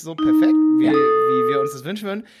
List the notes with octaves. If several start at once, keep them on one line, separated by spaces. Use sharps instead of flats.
D#4
A4 D#6